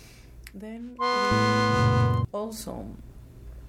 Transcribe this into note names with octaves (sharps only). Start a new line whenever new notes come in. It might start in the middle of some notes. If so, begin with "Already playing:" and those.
B3 C6
A2
C#2 F#2 A#2